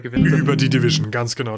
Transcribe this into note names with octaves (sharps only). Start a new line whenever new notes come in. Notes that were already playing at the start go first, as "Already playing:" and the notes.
D#3 G3 C4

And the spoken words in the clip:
gewinnt. dann- über die Division, ganz genau.